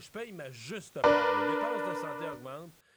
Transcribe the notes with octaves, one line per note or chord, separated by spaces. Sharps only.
D4 A#4 B4 D5